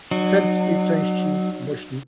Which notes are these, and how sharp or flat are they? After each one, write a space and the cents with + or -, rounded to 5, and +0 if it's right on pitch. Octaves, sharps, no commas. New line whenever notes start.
F#3 +0 D#4 -45